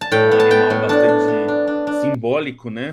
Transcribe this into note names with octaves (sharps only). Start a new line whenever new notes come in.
A5
A2 G5
B3
A5
B3 G5
A2
D4 A5
D4
B3
D4
D4
D4